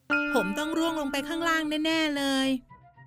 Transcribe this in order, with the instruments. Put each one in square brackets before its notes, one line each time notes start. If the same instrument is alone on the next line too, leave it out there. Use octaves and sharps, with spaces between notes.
[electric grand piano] D4 F6 D#7